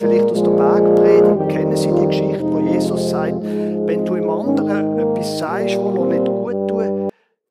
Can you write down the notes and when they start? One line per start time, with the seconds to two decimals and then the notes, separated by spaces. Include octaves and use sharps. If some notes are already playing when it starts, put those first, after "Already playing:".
Already playing: A#2 G#3 A#4
0.32 A#2 F3 G#3
1.34 F2 D#3 G3 G4
1.86 F4
2.37 F2 C3 F3 G#3 D#4
3.40 G#2 F3 G#3
3.91 C4
4.42 G#2 D#3 G#3 C#4
4.94 A#3
5.45 A#2 G3
5.96 C4
6.48 G2 G3